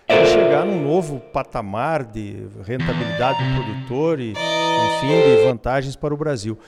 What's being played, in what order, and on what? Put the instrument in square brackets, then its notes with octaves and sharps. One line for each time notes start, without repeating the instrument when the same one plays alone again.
[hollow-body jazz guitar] F4 A4 A#4 C5 D5 E5
[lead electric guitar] E2
D5
A#5
C3
[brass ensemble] E3 A#5 [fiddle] D5 D#5
[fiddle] G4 C5 [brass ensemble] A4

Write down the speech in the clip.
e chegar num novo patamar de rentabilidade para o produtor e, enfim, de vantagens para o Brasil.